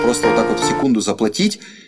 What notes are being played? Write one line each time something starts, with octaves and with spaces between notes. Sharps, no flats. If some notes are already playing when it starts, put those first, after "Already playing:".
Already playing: D3 A#4
F3 A#3 A#4
D3 A4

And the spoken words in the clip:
просто вот так вот в секунду заплатить,